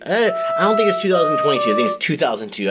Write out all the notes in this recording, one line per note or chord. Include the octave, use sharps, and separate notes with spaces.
E5
D#5
D5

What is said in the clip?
Eh, I don't think it's 2022. I think it's 2002.